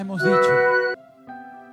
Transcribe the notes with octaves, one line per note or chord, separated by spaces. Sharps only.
F#4 B4 F#6
E6
F#6